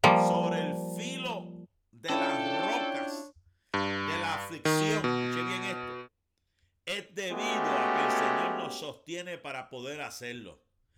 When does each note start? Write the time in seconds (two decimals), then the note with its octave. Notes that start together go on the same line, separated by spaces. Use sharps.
0.04 F3 G3 A#3
2.09 C#4 D4 E4 F4 A4 C#5 G5
3.74 G2
4.65 D#3
5.04 B2
7.32 G#3 A3 B3 C#4 F#4 G4